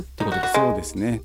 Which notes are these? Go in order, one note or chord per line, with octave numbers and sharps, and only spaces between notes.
D#4
F#4
F#4
G#3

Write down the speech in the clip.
ってことです。そうですね。